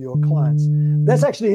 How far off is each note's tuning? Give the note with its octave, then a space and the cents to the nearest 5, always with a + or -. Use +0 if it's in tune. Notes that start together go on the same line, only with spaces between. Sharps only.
D3 +25